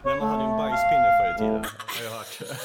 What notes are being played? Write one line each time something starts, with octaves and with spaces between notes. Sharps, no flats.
C#5
A3
F5
A2